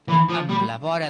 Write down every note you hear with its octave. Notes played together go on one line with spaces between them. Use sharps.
E3
F3
G3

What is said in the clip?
amb la vora